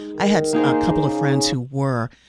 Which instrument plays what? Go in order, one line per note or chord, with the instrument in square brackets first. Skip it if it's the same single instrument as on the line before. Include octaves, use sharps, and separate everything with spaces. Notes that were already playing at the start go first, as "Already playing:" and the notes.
Already playing: [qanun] G#3 D#4
[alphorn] D#3
[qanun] A#3 D#4 G#4 C5
[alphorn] C#3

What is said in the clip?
I had a couple of friends who were,